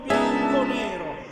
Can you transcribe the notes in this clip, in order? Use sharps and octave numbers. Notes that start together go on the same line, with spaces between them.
C#2 B3 D4 G#4 A#4 E5 A5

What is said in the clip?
bianco o nero,